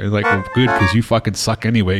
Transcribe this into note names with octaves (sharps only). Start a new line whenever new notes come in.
A#3 A#4 B4 F#5 A5 C#6
C5
A5
A3 C#4 F4 A4 F#5 G#5
C#5 A#5 D6